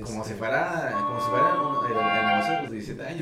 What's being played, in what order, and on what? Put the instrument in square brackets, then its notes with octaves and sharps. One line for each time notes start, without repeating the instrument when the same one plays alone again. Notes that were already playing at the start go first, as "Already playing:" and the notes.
[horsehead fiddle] D4 [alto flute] C#6
[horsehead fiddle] F5 G5